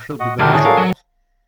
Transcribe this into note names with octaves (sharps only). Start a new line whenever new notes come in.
F#4 D#5 F#5
E1 D3 D#3 D4 F#4 G4 A#4
A2 D4 G#4 C#5
F#4 A4 A#4 F5
F#3